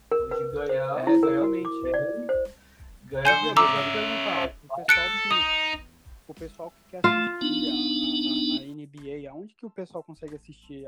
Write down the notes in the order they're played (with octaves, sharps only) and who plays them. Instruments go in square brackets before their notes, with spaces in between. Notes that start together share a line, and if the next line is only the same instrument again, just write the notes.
[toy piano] A#4
B4
C5
E4
A#4
F#4
D6
D5
C5
[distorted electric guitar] C5 [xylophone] G#5 G6 C#7
[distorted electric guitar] C#4 E5 [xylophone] A#5 D6 E6
[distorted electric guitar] A4 [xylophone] F#6 C#7 D7
[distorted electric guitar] D#4 [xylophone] D#6
[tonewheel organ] A3 [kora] F4
[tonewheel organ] B3 D4 D#4